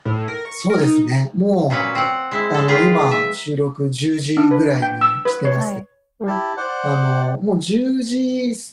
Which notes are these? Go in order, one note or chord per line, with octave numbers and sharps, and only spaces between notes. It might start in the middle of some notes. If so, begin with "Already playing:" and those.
A2
A#4
C#6
A#4
D#4
A#2 F#3 C#4 B4
C4 F#5
G#3 E4
G#3 A4
D#3 F4 G#4 B4 A#5
E5
D4
B4
G5
E6
B4
C#5
E4 G4 A5
C5 D5 F#5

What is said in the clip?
そうですね。も う、あの、今、収録10時ぐらいにしてますけ ど、はい。うん。あの、もう10時